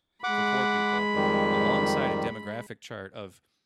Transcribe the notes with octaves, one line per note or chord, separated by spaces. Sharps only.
G#3 F#5 B5 D6
F2 D#3 G3